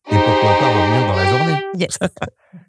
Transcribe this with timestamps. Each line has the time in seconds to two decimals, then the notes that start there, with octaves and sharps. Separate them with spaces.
0.11 D#4 G4 G#4 C5
1.15 G4